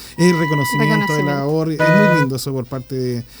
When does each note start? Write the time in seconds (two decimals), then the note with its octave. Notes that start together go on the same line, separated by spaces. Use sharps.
0.18 B5
1.79 D#3 B4 D#5